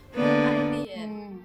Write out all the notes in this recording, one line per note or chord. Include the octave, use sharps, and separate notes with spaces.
D3 A#3 B3 D5